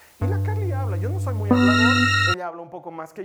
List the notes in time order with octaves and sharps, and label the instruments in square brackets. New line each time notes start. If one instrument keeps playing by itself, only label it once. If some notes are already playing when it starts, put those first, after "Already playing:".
[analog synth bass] G2
[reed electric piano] B3 [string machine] E6 F6 A#6